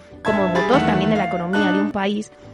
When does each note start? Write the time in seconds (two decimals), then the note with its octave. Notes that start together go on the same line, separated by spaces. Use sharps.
0.25 G1 E5 A5 G#6
0.55 G3 G#4 B5 A6
0.73 E2 D#3 A3 E5 F#5
1.15 F5
1.53 D4 D#4 A5 F#6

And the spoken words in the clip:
como motor también de la economía de un país,